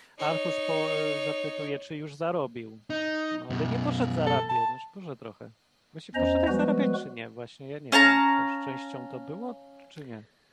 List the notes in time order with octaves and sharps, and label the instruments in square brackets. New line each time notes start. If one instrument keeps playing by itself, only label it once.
[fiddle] D#4 C#5
[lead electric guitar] D#4
F#2 B2
[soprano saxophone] A4
A5
[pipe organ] E2 C#4 C5 D#5 A#5
F3 G3 G#3 B3 F#4 B4
[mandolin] C#4 F5 A5 A#5